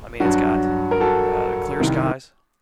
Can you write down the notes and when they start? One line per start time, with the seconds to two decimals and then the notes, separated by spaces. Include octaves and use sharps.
0.20 G2 F#3 D4 F#4
0.91 A#4
1.00 F#4 A4
1.80 C2 C3 D#3